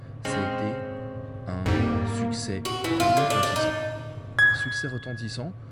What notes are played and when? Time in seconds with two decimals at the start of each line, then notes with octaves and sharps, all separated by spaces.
0.25 G#3 C4 C#4
1.66 F2 G#2 G3 A#3
2.65 F#4
2.84 E3
3.00 F4
3.17 D3
3.30 D4
3.43 D4
3.56 D#4
4.39 G#6